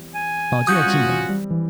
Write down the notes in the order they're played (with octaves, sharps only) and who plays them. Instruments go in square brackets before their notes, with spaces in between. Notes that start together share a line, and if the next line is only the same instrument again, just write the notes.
[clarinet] G#5
[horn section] C#4 F4 F#4 [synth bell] D#6 G6